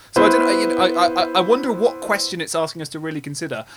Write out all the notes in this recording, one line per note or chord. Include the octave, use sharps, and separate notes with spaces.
B3 E4 B4 C5